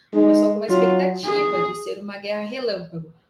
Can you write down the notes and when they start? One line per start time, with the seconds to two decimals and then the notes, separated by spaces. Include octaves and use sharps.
0.13 G#3 D#4
0.69 F#3 F4
1.25 G#4